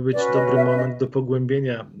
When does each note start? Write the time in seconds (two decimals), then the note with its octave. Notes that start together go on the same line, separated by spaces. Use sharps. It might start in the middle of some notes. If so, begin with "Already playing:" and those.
0.12 C#4 F#4 B4 D5
0.34 D#5
0.55 E5
0.69 E5
0.77 D#5